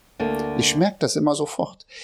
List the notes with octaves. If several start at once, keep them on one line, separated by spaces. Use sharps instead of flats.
D2 D3 A#3